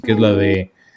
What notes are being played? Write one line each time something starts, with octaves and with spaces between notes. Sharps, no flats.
B3
G#4
D#4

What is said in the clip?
que es la de